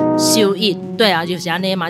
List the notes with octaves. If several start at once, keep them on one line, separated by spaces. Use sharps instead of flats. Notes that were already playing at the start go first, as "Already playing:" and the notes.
Already playing: B2 G#3 D#4
F#3